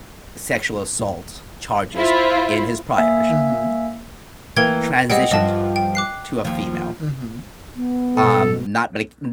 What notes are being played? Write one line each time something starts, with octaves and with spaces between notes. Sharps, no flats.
E4 F4 C5
A#3 E5 G#5
E3 A#3 A#4 G5 G#6
G3 G#3 C4 D#5 F#5 G5
G2 F3 D#5 A5
G5
D6 F#6 C7
D#2 F3
B3
G#2 B2 A4